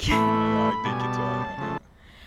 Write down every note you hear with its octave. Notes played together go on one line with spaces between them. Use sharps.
A2 E3 A3 B5
B2 G3 A5
G#5
A5
C#3 F3 A3